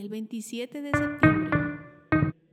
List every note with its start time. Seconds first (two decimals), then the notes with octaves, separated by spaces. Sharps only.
0.94 D4
1.23 D#4
1.52 D4
2.12 D#4